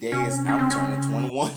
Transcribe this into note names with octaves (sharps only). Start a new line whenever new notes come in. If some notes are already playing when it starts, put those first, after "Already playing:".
C3 C#4
C#3 C#4
C4
C#4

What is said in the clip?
days. I'm turning 21